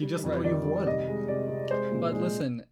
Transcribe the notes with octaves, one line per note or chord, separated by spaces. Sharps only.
G3
F2
D#3 D5
G3
C3 D#5
G#3
C3 D5
C3
G#3 C5
A#2
G#3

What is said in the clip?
You just know you've won. But listen,